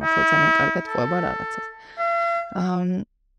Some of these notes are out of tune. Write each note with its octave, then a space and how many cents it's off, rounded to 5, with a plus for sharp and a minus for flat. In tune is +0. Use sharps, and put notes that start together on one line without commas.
E4 -35
A4 +15
F5 -45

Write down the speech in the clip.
მართლა ძალიან კარგად ყვება რაღაცას. აა